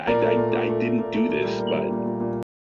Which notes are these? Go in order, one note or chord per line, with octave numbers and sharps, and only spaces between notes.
A#2 A#4 D5
A3
A#2
A#2
A3
A3
A#2
A3
A#2
G3
A#3
G3
A#2
A#2
A#2